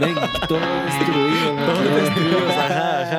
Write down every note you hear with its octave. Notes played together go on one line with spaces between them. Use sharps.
C#5
C#2
C#3
A4
A#2
G2
D5
C3
A4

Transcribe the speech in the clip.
todo destruido el maquillaje. Todos destruidos, ajá,